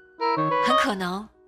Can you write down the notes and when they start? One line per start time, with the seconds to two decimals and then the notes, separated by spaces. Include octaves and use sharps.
0.21 E4 A#4
0.37 D#3 C#5
0.51 B4
0.70 D#5